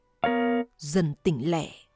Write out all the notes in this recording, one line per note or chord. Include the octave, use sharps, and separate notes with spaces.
B3 A#4 C#5 F5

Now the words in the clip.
Dần tỉnh lẻ,